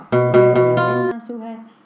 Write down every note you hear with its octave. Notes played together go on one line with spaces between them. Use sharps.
B2
B2
B2
F4